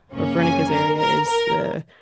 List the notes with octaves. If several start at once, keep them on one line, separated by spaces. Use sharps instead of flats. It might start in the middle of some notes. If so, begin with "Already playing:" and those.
F#2 C#3 A#3 C#4
G#5
A#4
A#4
A#4